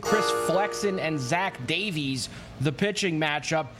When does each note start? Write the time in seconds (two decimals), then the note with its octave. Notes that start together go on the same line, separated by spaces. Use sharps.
0.05 D4 F4 F#4 G#4 A#4